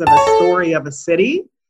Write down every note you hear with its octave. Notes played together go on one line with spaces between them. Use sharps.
A5
C#5
A4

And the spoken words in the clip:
of a story of a city